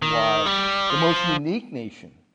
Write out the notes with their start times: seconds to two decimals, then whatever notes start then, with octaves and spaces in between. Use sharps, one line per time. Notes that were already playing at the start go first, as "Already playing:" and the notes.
0.02 D#3
0.46 G3
0.90 F3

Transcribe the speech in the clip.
Why? The most unique nation